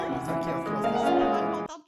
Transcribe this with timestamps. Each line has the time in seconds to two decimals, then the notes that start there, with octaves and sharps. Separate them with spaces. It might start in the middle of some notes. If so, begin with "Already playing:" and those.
Already playing: E3 F#4 F#5
0.09 C3
0.28 E3
0.47 E3
0.66 G#3
0.84 A#3 F5
0.95 F#5
1.02 C#4 F4 F5
1.21 G#3
1.40 E3